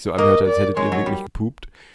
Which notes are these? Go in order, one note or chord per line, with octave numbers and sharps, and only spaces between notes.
A#3 D#5
D5
G#3 C#5
F#3
G3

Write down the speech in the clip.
so anhört, als hättet ihr wirklich gepupt.